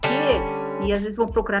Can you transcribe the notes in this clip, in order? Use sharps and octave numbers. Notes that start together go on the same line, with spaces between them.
D3 G3 C#4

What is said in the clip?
que, e às vezes vão procurar